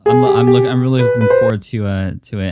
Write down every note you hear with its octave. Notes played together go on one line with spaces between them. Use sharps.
G#4
G4
G4
B4
B4
C5